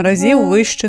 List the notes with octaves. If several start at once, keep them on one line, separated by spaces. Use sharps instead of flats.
G#3
B2
C#4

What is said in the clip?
разів вище